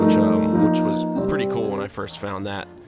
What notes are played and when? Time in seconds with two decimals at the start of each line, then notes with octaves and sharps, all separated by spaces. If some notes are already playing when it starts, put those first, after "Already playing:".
Already playing: G2 F3 A3 D#4 A#4
0.53 F3 A#3 D#4
1.15 C3 G3 C4